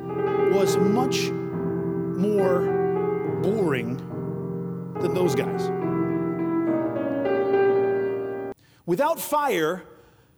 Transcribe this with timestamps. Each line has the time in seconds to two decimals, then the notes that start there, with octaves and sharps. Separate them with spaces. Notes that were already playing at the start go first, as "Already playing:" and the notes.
Already playing: F2 C3 E3 G4
0.09 G#4
0.18 G4
0.27 G#4
0.39 G4
0.67 F2 C3 E3 G#4
1.52 F2 C3 E3
2.38 F2 C3 E3 G4
2.68 F#4
2.95 G#4
3.24 F2 C3 D#3
4.10 F2 C3 D#3
4.95 F2 C3 D#3 G#4
5.13 G#4
5.25 G4
5.53 F#4
5.81 F2 C3 D#3 E4
6.10 E4
6.39 E4
6.67 C2 A#2 D#4
6.96 C#4
7.25 G4
7.53 C2 A#2 G4